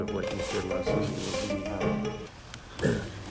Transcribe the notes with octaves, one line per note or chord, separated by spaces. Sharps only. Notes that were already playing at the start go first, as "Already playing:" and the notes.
Already playing: D#2 G#3
G#4
C5
C5
G4
G#4
C4
D2 C3 D#3 G#3 A#3
C4
D4
D#4
D2 C3 F3 G#3 G4
G#4